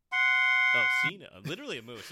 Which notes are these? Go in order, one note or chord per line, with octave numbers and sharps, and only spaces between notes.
F#5 C6